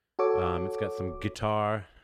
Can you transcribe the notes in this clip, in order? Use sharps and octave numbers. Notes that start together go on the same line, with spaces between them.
F#4 A4 C#5 D6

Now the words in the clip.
Um, it's got some guitar.